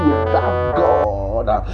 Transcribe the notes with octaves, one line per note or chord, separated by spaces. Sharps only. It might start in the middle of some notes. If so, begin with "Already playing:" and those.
Already playing: D4
A2
B3
B2
D3 A3